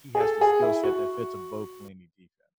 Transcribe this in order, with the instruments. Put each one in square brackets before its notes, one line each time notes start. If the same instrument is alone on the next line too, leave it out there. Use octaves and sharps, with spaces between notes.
[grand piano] G#4
A4
G#4
E4
F#4